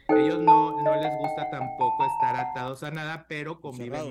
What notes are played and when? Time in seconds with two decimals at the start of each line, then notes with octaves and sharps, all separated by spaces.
0.09 D#4 A4 C5 G5
0.47 A5
0.86 D#5
1.05 F#5
1.24 G5
1.42 F#5
1.61 G5
1.81 A5
2.00 A#5
2.20 A5
2.39 F#5